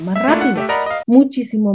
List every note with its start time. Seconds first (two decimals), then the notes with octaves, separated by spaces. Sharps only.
0.16 E5
0.28 A3 A#3 D4 E4 F4
0.41 F#5
0.55 A3 G4 E5
0.69 A#4 D5 D#5 F#5 A#5 B5
0.86 D#5 F5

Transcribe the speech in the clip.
más rápido, muchísimo